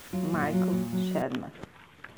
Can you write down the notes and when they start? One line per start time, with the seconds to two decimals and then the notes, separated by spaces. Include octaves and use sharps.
0.13 F#3 F4
0.33 A#2
0.42 F4
0.53 F#3
0.72 A#2
0.92 F#3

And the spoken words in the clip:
Michael Sherman.